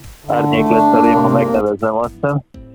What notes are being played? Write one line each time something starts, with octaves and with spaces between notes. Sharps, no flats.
D3
A3
D4
A#3
C3
A#3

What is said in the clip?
árnyék lesz a rém, ha megnevezem azt hiszem.